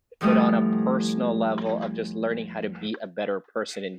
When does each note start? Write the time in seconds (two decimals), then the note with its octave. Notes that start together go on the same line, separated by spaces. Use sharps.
0.21 E2 F3 G3 A3 D#6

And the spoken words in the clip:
but on a personal level of just learning how to be a better person in